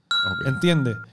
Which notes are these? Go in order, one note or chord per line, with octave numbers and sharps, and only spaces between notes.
F6